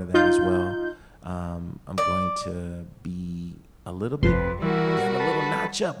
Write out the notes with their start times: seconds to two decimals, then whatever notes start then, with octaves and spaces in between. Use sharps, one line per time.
0.14 D#4 F4 G6
1.98 D5
4.23 G1 C2 F2 B4 C6
4.62 E3 G3 F#4 A#4
5.20 A4 B4